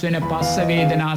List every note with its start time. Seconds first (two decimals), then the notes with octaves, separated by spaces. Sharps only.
0.22 E2 B5
0.41 E2 F5
0.58 E2 D#5
0.77 C#3 F5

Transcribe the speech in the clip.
වෙන පස්සවේදනා